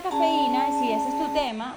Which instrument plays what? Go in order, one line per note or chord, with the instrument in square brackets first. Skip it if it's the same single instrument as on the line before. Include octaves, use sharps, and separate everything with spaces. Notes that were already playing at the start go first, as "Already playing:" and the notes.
[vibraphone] C#4 G#4 D5 A5 A#5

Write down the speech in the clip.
cafeína, si ese es tu tema,